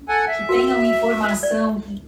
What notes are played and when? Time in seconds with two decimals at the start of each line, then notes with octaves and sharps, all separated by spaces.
0.09 A4 F#5 G#5
0.28 E5
0.49 F#4 A#4 F5
1.43 D5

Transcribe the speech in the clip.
que tenham informação